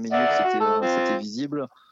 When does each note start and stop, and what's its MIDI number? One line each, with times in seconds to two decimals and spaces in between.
0.12 0.44 74
0.12 0.44 76
0.12 0.44 78
0.45 0.58 66
0.60 0.76 57
0.60 0.76 69
0.82 1.15 60
0.82 1.15 65